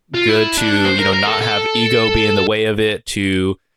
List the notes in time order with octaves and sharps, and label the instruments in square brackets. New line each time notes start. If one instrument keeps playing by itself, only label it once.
[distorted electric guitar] F4
E4
D4
C5
A#4
A#4
A4
A4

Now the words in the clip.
good to, you know, not have ego be in the way of it, to